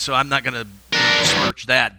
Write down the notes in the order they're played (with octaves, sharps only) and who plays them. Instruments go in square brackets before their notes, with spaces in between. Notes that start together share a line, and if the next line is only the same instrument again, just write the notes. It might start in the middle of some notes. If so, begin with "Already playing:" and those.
[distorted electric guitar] D4 A#4
E2 G2